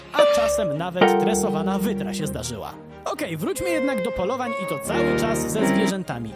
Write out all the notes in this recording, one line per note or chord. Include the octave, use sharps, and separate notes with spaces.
D5
G3 F4 A4 A#4 F#5 G5
C5
C#5
D#2 G3 F4 A#4
G3 C4 C#4 E4 A#4